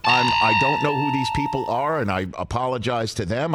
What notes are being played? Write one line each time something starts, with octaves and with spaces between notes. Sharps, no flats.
A5 A#5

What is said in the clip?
I'm. I don't know who these people are, and I apologize to them.